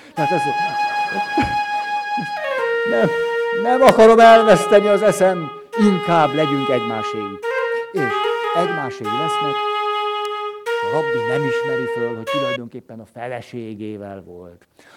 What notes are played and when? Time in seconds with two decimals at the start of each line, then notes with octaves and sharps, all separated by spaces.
0.17 G#5
2.37 D#5
2.44 C#5
2.51 C5
2.59 A#4
4.20 G#4
5.73 A#4
5.81 G#4
7.43 A#4
7.51 C5
7.58 A#4
7.96 G4
8.10 G#4
8.24 A#4
8.44 G#4
8.64 G4
9.04 G#4
10.66 A#4
12.27 C#5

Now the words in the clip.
Tehát ez, nem, nem akarom elveszteni az eszem, inkább legyünk egymáséi. És egymáséi lesznek, és a rabbi nem ismeri föl, hogy tulajdonképpen a feleségével volt.